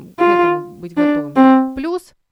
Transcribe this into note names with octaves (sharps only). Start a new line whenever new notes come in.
F4
D4
C4